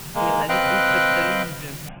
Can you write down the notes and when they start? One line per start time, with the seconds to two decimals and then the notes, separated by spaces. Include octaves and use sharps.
0.15 G#3 A#3
0.49 C4 B4 D#5 F5 G5 F#6